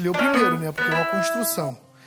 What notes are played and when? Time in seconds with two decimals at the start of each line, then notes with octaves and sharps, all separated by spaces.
0.14 D4
0.19 C#4
0.34 B3
0.78 B3
0.91 E4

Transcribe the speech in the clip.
leu primeiro, né? Porque é uma construção.